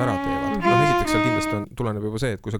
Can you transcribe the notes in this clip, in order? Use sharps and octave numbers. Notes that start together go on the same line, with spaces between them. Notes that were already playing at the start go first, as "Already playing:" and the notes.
Already playing: C#4
F4
D#4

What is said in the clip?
ära teevad mm -hmm., noh esiteks seal kindlasti on, tuleneb juba see, et kui sa